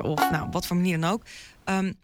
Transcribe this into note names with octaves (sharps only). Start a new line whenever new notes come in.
C#4 F4 F#4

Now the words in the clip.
of nou, wat voor manier dan ook, ehm,